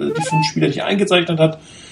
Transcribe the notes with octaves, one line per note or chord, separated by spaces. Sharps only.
A4
A#4
G#5
C5
A5